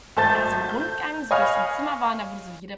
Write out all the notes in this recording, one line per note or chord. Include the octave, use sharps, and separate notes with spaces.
G#1 A3 A5 G6 A6
G6
C#5 D#5 F5 G#5 B5 F6